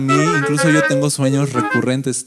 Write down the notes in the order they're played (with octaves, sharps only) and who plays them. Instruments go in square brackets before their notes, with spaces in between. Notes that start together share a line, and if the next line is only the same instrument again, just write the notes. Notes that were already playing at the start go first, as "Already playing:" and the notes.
[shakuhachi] F#4 [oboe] E5
[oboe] D#5
[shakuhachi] G#4 [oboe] A4
[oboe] D#4
[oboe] C#4 [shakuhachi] A4
[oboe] C#4 [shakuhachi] C5
[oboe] D#4
[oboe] E4 [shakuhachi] C#5
[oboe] D#4
[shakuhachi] C5
C5
A4
G#4
[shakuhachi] D#4 [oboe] A4
[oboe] G#4
[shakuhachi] D#4 [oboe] C5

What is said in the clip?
mí, incluso yo tengo sueños recurrentes,